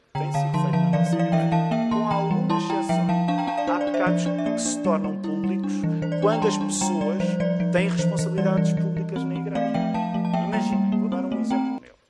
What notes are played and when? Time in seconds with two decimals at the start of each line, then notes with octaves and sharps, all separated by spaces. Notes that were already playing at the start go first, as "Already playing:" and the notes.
0.15 D3 G5 A#5
0.34 D3 F5 A5
0.54 F3 A5 C6
0.73 F3 F5 A5
0.93 E3 D5 F5
1.06 D5
1.13 E4
1.19 D5 F5
1.32 E3 E5 G5
1.52 E3 F5 A5
1.71 A#3 E5 G5
1.91 E3 A5 C6
2.11 E3 G5 A#5
2.31 G3
2.50 E4 A5 C6
2.70 E4 G5 A#5
2.89 F3 E5 G5
3.09 F3 F5 A5
3.28 D4 F5 A5
3.38 G5 A#5
3.47 D4 F5 A5
3.57 D5 F5
3.67 D4 C5
3.81 D5
3.87 D4
3.94 C5 E5
4.06 F3 D5
4.26 D4 D5
4.38 E5
4.46 A#3 D5
4.65 D4
4.85 G3
5.04 G3
5.24 E4
5.44 G3
5.63 D4
5.84 E3
6.02 E3 C5
6.12 D5
6.22 D4 D5
6.32 G5 A#5
6.42 G3 A5 C6
6.61 D4
6.81 G3 G5 A#5
7.01 G3 D5
7.20 F3 C5
7.40 F3 D5
7.60 F3
7.78 F3
7.99 E3 C5
8.19 E3
8.38 G3 D5
8.57 E3
8.77 E3
8.97 E3
9.16 C4
9.36 C4
9.55 A3 D5 F5
9.74 F3 E5 G5
9.94 F3 F5 A5
10.14 A3
10.25 A5
10.33 A#3 E5 G5
10.53 G3 G5 A#5
10.73 G3
10.92 A#3
11.12 C4
11.32 A3
11.50 C4 G5 A#5